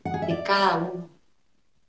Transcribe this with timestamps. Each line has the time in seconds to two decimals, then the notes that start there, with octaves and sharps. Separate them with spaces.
0.05 F#5
0.14 G#4
0.22 E5
0.30 D5